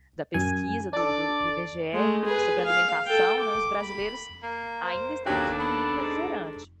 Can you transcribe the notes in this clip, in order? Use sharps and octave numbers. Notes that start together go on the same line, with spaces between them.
F#2 G#5
D4 A4 D5
G#3 A3
G#4 B4
F5
A4 G5
D6
B5
A#3
C5
D#2 F#3 D4 G4 A4
B3
G#2